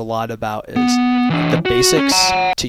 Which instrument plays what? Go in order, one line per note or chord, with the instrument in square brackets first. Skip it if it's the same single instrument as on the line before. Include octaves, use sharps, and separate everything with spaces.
[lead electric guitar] B3
E3 D4
F#4
C#4
F#5 A#5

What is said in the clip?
lot about is like the basics to